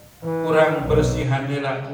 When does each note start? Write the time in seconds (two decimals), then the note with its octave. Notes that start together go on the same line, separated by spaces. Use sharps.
0.24 E3
0.84 B1